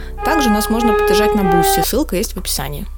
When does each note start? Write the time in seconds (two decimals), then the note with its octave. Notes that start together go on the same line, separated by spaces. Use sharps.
0.20 G#4
0.80 G#4
1.41 G4